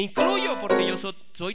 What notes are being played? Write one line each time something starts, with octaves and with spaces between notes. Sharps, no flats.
C4 B4 D5 E5 A5
G#3 C4 F#4 A4 A#4 C#5